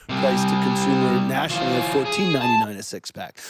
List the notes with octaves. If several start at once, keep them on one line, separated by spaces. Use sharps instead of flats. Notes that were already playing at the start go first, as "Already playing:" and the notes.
C3 G3
E3 F4
G#4
A5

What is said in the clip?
price to consumer nationally of $14.99 a six pack.